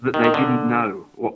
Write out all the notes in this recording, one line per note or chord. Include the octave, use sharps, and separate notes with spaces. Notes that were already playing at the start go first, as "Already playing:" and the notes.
D#3
D#3
D3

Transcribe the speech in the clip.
that they didn't know what